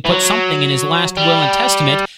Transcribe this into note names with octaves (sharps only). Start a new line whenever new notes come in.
E3
F#3
G3